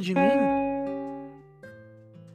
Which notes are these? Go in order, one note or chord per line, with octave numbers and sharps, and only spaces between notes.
C#4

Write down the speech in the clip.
de mim